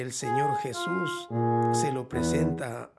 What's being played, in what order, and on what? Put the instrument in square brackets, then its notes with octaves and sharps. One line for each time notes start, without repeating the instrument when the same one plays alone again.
[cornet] G#4
F4
[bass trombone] A#2 [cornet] G#4
[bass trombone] E2 [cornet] B3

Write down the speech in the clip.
el Señor Jesús se lo presenta